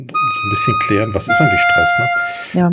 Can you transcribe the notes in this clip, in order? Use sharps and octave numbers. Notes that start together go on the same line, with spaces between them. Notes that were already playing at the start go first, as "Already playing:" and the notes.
D#6
F5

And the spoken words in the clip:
so ein bisschen klären, was ist eigentlich Stress, ne? Ja.